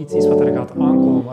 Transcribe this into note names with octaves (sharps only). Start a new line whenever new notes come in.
G2 F#3 A3 D4 A4
G2 E3 G3 C4